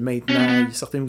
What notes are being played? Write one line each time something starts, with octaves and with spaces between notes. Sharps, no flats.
C#4
B3
B3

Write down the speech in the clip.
Maintenant, certains vous